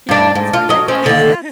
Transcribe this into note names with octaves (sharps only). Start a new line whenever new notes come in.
G2 D4
G#2
F4
F#3 D#5
C4 C#4
D#2 D3